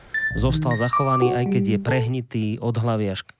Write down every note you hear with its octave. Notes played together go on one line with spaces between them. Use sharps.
A6
A#1
D#3
A#6
D6
F#4
G3
A4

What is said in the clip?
Zostal zachovaný, aj keď je prehnitý od hlavy až